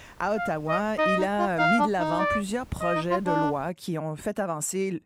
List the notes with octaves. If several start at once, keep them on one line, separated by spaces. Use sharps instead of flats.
F5
D#5
D#4 D#5
D#4
F4
D#4 F5
D4
D#4
D5
D#5
D#4
F4
D4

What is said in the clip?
à Ottawa, il a mis de l'avant plusieurs projets de loi qui ont fait avancer